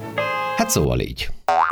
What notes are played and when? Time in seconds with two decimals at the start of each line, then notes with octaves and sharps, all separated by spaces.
0.18 G#4 C5 D5 G#5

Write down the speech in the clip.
Hát szóval így.